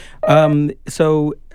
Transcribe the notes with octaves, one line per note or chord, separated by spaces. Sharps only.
D#5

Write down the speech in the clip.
Um, so,